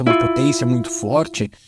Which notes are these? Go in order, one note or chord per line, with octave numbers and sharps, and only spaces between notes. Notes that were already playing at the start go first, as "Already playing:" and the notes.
E4 F4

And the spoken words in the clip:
é uma potência muito forte,